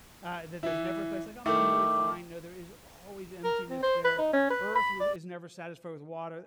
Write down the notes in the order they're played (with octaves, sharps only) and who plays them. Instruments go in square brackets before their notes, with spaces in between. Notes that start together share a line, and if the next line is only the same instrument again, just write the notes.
[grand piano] E3 E4
[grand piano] D#3 A3 E4 [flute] D6
[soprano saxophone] A#4
C4
C5
B4
D#4
C#4
B4
B5
D5